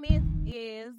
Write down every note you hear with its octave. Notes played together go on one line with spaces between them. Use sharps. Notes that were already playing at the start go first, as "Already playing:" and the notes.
D#3